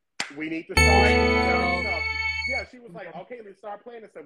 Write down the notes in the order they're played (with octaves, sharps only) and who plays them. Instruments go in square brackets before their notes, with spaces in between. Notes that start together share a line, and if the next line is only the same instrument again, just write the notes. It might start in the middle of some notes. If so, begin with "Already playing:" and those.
[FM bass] D#2 [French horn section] A2 A3 B3 [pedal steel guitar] A4 [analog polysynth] C#7